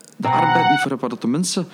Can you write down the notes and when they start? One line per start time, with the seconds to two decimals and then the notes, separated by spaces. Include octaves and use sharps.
0.24 B2 C4 F#5 A#5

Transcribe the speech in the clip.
de arbeid niet voor heb, waar dat de mensen